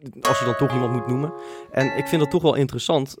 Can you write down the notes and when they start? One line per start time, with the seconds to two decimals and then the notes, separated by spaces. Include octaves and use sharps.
0.25 C#5 D#5 E5 F#6
0.70 F4 G#4
1.81 C#4 A5 B6